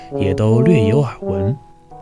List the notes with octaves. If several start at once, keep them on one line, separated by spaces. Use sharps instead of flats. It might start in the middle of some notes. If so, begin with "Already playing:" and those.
C#3
A3
G3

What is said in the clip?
也都略有耳闻。